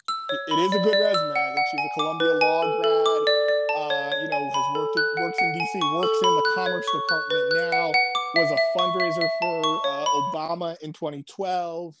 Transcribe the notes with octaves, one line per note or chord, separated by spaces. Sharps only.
E6
C#5
B5
D5
D5
E6
F#5
F#5
G#5
D6
B4
G#5
A4
A4
D6
D5
D5
A5
C#5
C#5
G#5
B5
A4
F#6
F#5
F#5
G#5
C#6
A4
B5
F#6
C#5
C#6
F#6
B4
F#6
F#5
F#5
D6
E5
E5
C#6
E5
E5
A5
C#6
C#5
B5